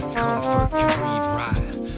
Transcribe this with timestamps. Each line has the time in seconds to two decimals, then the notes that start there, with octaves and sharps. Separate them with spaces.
0.15 A#3
0.44 C4
0.72 D#4
1.00 D4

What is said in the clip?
comfort can breathe right.